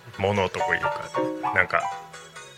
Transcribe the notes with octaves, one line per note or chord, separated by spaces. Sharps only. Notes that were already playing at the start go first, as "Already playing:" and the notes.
D5 F#5 A#5
D5 A5 A#5 D6 F6
D#4 F#4 C5 D5 A#5 C#6
F#5 G#5 A5 B5 C#6 D6
F5 G5 B5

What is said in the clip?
ものというかなんか